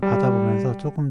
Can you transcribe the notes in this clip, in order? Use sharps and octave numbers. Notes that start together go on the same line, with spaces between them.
G3